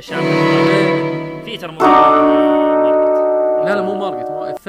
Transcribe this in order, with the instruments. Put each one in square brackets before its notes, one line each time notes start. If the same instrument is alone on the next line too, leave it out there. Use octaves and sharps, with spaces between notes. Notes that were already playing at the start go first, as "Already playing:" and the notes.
[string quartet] D3 D#3 F#3 B3 E4
[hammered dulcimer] D4 D#4 F#4 A4